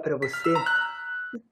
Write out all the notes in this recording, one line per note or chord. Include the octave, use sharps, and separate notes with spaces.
B6
F6
E6
A#5
F#6